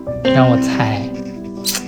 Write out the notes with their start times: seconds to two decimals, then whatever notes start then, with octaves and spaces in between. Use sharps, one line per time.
0.25 C4